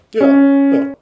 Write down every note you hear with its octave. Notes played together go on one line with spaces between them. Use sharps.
C#4